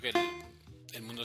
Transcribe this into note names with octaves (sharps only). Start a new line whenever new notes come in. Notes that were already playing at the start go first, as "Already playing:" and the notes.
F4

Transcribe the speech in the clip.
que el, mundo